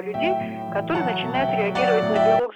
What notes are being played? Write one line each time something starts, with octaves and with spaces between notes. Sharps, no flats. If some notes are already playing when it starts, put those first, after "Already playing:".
Already playing: F#3
A2 E5 G5
A2
E3
F#3 F#5 A5
B2
E5 G5
F#3
F#3 D5 F#5
A2
E5 G5